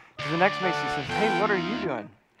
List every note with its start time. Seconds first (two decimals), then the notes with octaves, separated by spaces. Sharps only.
0.20 D2 D5
0.63 A4 F#5
1.09 E2 F4 A4 B4 G5
1.50 D#4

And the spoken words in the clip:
to the next mason. He says, Hey, what are you doing?